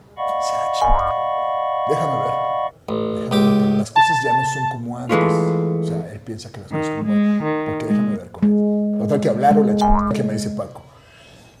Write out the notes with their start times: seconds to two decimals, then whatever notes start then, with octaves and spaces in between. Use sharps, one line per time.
0.17 D5 D#5 F5 F#5 B5 C#6
2.89 A1
3.31 C#2 G4 D6
3.96 A5
5.09 E3 G#3 A3 F4
6.72 D#3
7.04 G#3
7.43 D#3
7.86 G#3
8.43 G#3
9.51 G#3